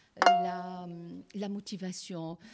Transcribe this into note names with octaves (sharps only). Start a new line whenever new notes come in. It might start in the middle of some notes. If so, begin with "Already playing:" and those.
F#3 F5